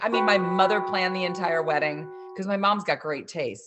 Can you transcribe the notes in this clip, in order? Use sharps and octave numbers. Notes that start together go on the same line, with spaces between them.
F#4 B4 F#5 G5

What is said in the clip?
I mean my mother planned the entire wedding because my mom's got great taste.